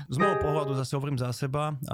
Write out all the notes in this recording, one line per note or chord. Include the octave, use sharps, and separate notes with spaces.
G4 G#4 D#5 D#6 A#6 D7